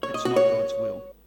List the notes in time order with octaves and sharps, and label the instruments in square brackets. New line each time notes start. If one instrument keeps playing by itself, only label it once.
[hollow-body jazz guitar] C#5
D#5
F#4
C#5